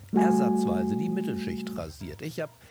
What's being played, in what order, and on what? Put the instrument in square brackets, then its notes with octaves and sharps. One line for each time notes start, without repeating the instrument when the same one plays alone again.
[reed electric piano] G3 A3 F#4 G#5